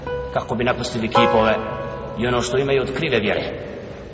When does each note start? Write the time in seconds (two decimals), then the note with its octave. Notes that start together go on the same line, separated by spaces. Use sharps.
0.07 B4
1.15 B4 C#5 G#5 C6 E6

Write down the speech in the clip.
kako bi napustili kipove i ono što imaju od krive vjere.